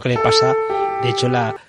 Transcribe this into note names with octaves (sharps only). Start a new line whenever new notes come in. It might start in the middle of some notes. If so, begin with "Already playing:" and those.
A4
G4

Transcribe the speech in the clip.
que le pasa. De hecho, la,